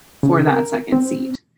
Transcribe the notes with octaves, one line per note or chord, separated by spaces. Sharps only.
C#3
A#4
C4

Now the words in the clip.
for that second seat.